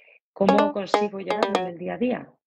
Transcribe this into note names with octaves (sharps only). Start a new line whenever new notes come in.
C#4
D4
G#3
G#3
G3
F#3